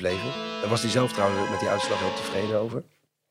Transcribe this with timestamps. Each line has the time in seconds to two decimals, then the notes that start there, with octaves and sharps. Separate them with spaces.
0.09 F4 B4 E5
0.35 A3
1.15 C5 G#5 B5
1.84 A3 C#4 A#4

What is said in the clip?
leven. Daar was hij zelf trouwens met die uitslag heel tevreden over.